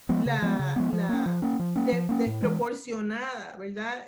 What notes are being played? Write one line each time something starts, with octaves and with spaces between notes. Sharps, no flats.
F3 G#3 B3
C#3
F3 G#3 B3
C#3
F3 G#3 B3
F3
A#3 C#4
F3
A#3 C#4
F3
A#3 C#4
F3
A#3 C#4
A2
E3 G#3